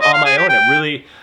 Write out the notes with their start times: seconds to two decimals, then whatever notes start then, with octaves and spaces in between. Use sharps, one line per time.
0.02 D#5
0.14 F5
0.25 G#4
0.37 G4
0.49 G5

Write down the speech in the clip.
on my own. It really